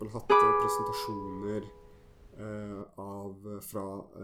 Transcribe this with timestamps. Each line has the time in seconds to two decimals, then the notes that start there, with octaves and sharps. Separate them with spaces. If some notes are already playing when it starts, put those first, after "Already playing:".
0.30 G#4 B4 B5 D6